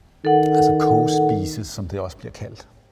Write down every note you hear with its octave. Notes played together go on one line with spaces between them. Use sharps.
D#3 A4 F#5